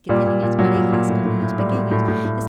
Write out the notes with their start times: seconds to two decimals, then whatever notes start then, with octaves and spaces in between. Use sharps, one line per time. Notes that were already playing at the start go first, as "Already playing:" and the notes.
0.09 A#2 G3
0.26 A#2
0.42 A#2
0.59 A#2 F#3
0.75 A#2
0.92 A#2
1.09 A2
1.25 A2
1.42 A2
1.58 A2 G3
1.75 A2
1.91 A2
2.08 A2
2.25 A2